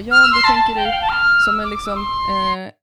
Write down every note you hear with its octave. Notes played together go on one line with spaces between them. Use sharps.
F6
E6
C6
A5
A5
G5
F5
G5
A5
F6
E6
D6
D6
E6
C6